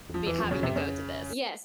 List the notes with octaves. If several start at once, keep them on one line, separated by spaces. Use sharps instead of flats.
E2 F3
E2 E3
E2 F3
C#3
E2 C3
G2
F2 C#3